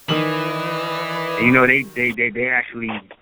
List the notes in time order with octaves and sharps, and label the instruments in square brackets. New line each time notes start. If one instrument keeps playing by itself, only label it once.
[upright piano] D#3 F#7 [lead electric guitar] E3 [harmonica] B4 D5 [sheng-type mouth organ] D#5